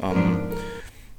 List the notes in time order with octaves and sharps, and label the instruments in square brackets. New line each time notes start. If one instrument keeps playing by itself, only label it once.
[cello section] G#2 F3 B3 D4 [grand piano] A#4
[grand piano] A#4